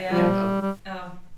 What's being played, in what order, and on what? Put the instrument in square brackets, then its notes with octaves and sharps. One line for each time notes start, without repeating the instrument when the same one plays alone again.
[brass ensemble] F3 [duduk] G3
[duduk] G3